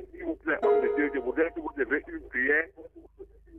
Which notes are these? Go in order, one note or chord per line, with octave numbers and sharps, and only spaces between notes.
G#4 A#4 B4 F5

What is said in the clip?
S'il vous plaît, homme de Dieu, je voudrais que vous levez une prière